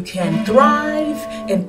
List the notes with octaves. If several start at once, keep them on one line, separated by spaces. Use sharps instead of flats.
G3
A3
A3
A3